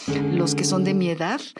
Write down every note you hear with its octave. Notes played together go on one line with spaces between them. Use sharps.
D3 G#3 C#4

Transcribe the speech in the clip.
Los que son de mi edad